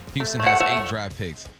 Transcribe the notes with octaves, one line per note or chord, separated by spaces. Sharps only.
A3
A3
F#5
A3 E5